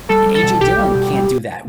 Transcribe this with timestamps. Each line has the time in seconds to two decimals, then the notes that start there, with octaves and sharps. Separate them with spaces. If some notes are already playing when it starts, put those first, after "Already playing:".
0.09 G3 A4
0.26 G3
0.35 A4
0.43 B2
0.61 B1 G4
0.78 G3
0.95 B2
1.13 G3